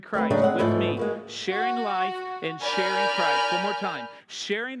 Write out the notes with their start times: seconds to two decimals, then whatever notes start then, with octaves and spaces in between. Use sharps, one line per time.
0.14 D#2 A3 C4 B4
0.30 C#3 F#3 G#3 A3 B3 D4
0.42 G#3 C4 F#5
0.58 E2 G#2 F3 A3 B4
0.97 G#3 A#3 F#4
1.49 F#4
2.61 A#4 D5 G#5 B5 F6 G6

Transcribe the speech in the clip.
Christ with me. Sharing life and sharing Christ. One more time. Sharing